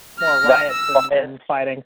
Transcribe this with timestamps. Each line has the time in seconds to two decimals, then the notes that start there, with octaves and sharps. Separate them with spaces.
0.19 F6 A#6
0.70 E6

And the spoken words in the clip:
more riots and, and fighting.